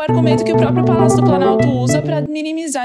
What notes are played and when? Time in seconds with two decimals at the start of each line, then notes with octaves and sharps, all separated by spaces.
0.09 B2 A4
0.24 A3
0.31 A4
0.39 A3
0.54 B2 A4
0.69 B2
0.76 F#4
0.84 A3
0.99 B2 G4
1.10 G4
1.14 B2
1.22 G4
1.29 F#3 F#4
1.44 A3 G4
1.59 B2 E5
1.74 B2
1.89 D3 E5
2.04 D3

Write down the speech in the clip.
argumento que o próprio Palácio do Planalto usa para minimizar